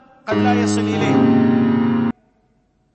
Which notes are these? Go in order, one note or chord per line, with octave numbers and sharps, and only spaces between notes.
G#2
D#3
C#3
C3
A#2